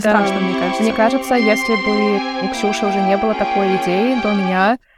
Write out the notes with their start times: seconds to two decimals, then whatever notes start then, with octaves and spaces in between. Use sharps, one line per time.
0.13 C4 E4 G4 C#6
0.93 C4 G4
1.32 C6
1.72 C4 G4
2.11 G#5
2.50 A#3 E4 G4 G5
3.28 A#3 C#4 F4 G#4 G5
4.07 C#4 G4 G5